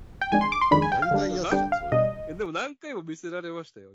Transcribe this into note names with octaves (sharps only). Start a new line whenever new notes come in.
G5
F2 D#3 G#3 D4 G#5
C6
D6
C6
F2 D#3 G#3 D4 B5
G#5
G5
F5
D3 G3 D4
D3 G3 D4 G5
F5
B2 G3 D4 D#5